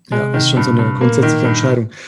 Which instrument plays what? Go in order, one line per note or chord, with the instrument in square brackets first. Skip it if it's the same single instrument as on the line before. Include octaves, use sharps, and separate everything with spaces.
[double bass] C3 [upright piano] G#3
[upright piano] D#3
G2
G2
[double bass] A#2 [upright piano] A#3
[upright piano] D#3
G2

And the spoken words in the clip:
Ja, ist schon so eine grundsätzliche Entscheidung.